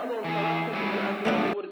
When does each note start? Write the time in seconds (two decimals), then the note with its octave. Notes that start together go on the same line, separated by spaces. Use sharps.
0.24 E3 G#4
0.72 G#2 F#3 G3
1.25 D3 F3 A3 B3 D4